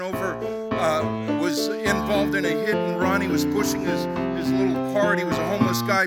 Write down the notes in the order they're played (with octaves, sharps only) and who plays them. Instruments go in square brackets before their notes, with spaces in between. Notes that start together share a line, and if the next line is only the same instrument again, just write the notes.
[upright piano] A#1
A3
A#1
A2
D4
A3
D2
D3
A3
F3
F2
D3
C2
F3
C2
C3
C4
F3
A#1
A#2